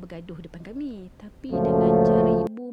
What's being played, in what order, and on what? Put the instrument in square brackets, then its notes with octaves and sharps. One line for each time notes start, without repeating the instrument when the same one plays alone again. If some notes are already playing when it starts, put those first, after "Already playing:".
[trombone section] C#2 F#2 A#2 F3 A3